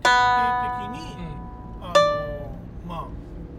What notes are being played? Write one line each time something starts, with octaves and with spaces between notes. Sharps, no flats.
B3
D5